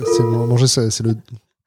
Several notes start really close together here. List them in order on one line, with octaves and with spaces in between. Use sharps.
A4 A#4 F4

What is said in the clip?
manger c'est le.